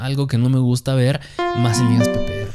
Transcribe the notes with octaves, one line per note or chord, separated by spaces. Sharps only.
F4
F#3 A#3 B3
G4 D5